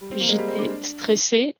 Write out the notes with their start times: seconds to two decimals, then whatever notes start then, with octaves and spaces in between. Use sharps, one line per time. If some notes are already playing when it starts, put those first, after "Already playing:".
Already playing: G3
0.11 C4
0.20 A#3
0.29 G#3
0.38 G3
0.48 C4
0.59 D4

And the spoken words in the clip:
J'étais stressée.